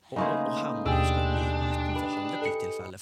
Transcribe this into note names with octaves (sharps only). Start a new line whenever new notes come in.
C#3 A3 A#3 D#4 B4 C5
D#2 B2 D4 G4 G#4 E6
B4
A4 C#7